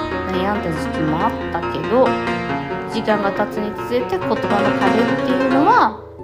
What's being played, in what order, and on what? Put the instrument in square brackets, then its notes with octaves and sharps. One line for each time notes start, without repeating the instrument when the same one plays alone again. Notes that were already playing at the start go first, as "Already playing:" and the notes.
Already playing: [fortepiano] A#2 D#4
F#3 C#4
A#2 C4
F#3 A#3
C#3 C4
A#3
F3 C4
A#3
C#3 C4
F3
A#2
F3
A#2 A#3
F3 A#3
C#3
F#3
C#3
F#3 D#4
C#4
A#2 C4
F#3
A#2
F#3
C3 C#4
C4
F#3
A#3
C#4
C3 C4
C4
F#3 A#3
A#3
C#3 C4
C#4
F#3 C#4
C5
C#3 F4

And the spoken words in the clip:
悩んだ時期もあったけど時間が経つにつれて言葉の壁っていうのは